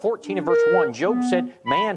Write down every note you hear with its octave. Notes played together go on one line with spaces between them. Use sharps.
D4
A#4
B3
B5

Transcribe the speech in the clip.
14 and verse 1, Job said, Man